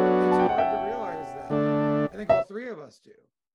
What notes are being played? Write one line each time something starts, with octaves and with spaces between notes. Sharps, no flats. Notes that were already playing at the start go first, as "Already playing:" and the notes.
Already playing: F#3 B3 D4 F#4 A4 C#5
A5
G5
F#5
E5 G5
D3 A3 D4
E5